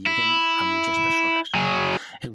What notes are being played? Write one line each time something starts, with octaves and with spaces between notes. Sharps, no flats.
E4
F#3 G#4